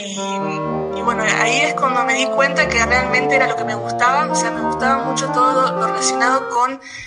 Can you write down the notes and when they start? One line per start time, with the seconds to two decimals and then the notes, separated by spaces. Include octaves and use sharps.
0.16 G3
0.40 D#3
0.65 D#2
0.90 G3
1.14 D#3
1.38 A#3
1.63 F3
1.87 C4
2.12 A3
2.36 F3
2.60 D2
2.84 G3
3.08 D3
3.33 A#3
3.57 A#2
3.82 A#3
4.06 F3
4.30 D#4
4.55 D#2
4.79 A#3
5.03 D#3
5.27 D4
5.51 F3
5.76 G4
6.00 C4
6.24 A#4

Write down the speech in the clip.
y, y, bueno, ahí es cuando me di cuenta que realmente era lo que me gustaba, o sea, me gustaba mucho todo lo relacionado con